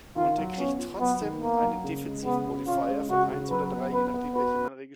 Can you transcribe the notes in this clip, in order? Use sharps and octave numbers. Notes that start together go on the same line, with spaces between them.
D#3 F4
F#3
B3 C#4
F4
F#3 B3
D#3
A#3 B3
F#3
C#3
G#3
C#3 B3
C#3
C#4 F4
G#3
C#3 F#4
C#3
F#3 B4
B3
B3 B4
B3
F#4 B4